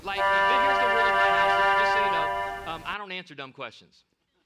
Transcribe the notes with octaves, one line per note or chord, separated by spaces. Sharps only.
G4 D5 F5 B5